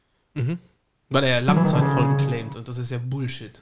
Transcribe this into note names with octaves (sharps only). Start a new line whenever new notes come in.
F#3
E3
D#3
D3
C#3